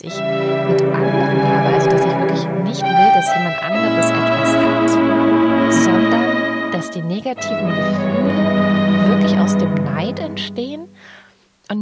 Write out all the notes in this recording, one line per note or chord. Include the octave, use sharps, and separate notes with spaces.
C#3 E3 G3 E5
G#5
G5
E5
A#2 G#3 C#4 E4 E5
D#5
G2 E3 G#3 B3 E5
D#5
C#5
D#5